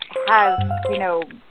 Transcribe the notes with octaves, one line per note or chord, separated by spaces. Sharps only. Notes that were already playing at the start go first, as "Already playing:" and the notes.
C5
E6
F#5
G2
F5
C5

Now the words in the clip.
has you know